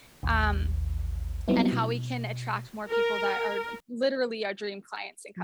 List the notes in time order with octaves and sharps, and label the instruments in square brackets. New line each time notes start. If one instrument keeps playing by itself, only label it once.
[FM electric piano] A1 D#2
F#3 G3 B3 C4 D#4 E4
B2
[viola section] A#4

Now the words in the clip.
um, and how we can attract more people that are literally our dream clients and mm-hmm.